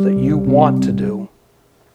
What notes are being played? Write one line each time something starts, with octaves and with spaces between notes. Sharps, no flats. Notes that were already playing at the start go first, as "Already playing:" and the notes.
Already playing: G3
C2
C3
C2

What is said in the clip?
that you want to do